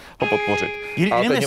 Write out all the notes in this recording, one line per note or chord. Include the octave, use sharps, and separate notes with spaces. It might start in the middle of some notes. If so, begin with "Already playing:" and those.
G#4 D#7
D7
C7
B6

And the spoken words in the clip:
ho podpořit. Jinými teď...